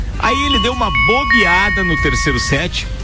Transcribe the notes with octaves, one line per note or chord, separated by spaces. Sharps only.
C#6
F#7
C#7
A#6